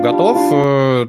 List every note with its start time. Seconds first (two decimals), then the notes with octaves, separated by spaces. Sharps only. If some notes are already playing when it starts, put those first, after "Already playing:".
Already playing: D4 F4 D5
0.12 G3
0.33 D4 F4 D5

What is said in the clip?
готов, э,